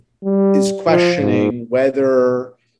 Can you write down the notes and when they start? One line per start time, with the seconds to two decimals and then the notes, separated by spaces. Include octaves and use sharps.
0.24 G3
0.88 F3
1.20 G#2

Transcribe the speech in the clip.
is questioning whether